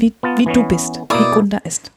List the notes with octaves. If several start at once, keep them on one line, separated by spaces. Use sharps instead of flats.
B3 F4 A5
E3 B3 C#4
B2 A#3 E4 D5 D#6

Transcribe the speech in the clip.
Wie, wie du bist, wie Gunda ist.